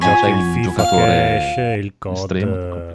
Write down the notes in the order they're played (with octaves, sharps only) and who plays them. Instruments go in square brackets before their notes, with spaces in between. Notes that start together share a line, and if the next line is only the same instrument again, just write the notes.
[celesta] F4 F#5 B6 [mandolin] C#5 G#5
[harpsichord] F5